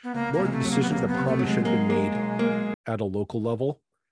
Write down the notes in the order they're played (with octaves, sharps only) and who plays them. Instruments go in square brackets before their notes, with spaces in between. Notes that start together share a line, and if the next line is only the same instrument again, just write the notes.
[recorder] B3
[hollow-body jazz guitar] C#2 [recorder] A#3
[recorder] A#3
[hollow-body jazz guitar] C3 [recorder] G#3
[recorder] A3
[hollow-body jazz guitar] F#3
[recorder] A#3
B3
[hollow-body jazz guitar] C#2 [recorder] A#3
[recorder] B3
[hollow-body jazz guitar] C3
[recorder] A3
[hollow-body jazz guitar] F#3
[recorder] G#3
[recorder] G#3 [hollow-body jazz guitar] A#3
[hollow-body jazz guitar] A#3
B1
A#3